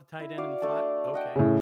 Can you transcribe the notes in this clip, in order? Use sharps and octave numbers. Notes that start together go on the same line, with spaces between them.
E4
F#4 D5 F5
A3 D4 A5
D#5 F#5 G5
A2 C#3